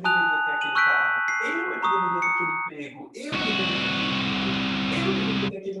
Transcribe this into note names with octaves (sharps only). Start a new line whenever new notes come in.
G#5 A5 D#6 F#6 F7
D#7 F#7
C#6 E6 F#6 G6 B6 D7
C7
A#5 C#6 D#6
D#6 C#7
C2 F#4